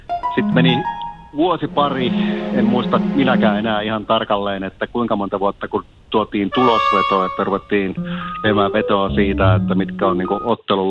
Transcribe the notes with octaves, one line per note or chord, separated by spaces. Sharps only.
F5
B5
G#3
E3
G#5
A#5
F3 F#3 G#3
C#5 D6
F3
D#6
G4
B4
C#2
D4
G#2
F#3
F4
D#6